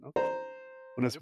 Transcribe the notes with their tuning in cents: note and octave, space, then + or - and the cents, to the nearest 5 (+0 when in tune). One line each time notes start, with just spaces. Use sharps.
C5 +0 A#5 -5